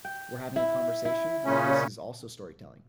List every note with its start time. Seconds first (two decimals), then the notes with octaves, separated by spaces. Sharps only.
0.05 G5
0.56 E4
1.05 E4
1.45 A#2 C#3 C#4